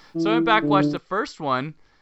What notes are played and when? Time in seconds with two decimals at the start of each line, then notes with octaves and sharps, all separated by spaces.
0.15 E3
0.62 D3